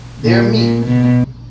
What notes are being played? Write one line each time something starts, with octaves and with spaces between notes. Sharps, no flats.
A#2
A#2
B2